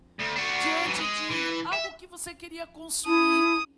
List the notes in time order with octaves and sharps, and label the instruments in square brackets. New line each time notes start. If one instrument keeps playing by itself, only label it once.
[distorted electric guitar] D2
D4 F#4
E3 F#3
G#3
E3
E5
[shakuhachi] E4 [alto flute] A5 [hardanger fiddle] D#6